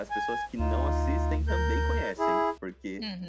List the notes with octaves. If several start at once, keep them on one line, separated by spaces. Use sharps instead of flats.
G#5
D2 D#4 F4
A#4 G6
E4 G#4